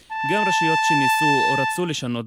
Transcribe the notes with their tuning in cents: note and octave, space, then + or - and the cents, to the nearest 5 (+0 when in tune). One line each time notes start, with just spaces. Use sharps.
A5 +0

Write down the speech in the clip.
גם רשויות שניסו או רצו לשנות